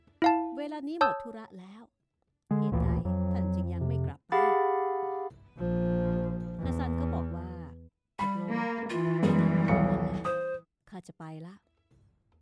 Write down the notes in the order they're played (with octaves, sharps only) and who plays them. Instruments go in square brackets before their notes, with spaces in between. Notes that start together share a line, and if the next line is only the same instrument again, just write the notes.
[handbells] E4 F5 A5
C#5 A5 D#6 E6 G6
[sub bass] D3 [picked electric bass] G#3
[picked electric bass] A1 A#2 E3 [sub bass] D2
[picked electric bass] F2 [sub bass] F#3
[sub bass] C3
[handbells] G4 G#4 F5 F#5 B5 A6
[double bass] A#1 F3
E2
[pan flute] G3 [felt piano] B5
[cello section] A#3
[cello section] E3 [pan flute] F4
[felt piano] F#2 G#3 B3 [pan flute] G3
[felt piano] D#1 B1 C#7
[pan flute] C5 [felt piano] D#6